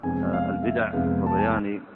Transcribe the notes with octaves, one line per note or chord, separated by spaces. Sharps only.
F2 C3 G#3 B3 G#5
F5
E5
F2 C3 G#3 B3 F5
A5
G#5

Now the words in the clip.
آه، البدع وبيان